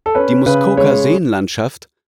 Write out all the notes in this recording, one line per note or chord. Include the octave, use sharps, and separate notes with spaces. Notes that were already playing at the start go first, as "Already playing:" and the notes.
A4
C#4 B4
C#3 B4
G#3 C#5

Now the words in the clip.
die Muskoka Seenlandschaft,